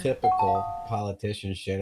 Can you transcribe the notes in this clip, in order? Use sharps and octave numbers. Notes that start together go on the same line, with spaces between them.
F#5
C#6
A5
F5
D#6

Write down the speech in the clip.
typical politician shit.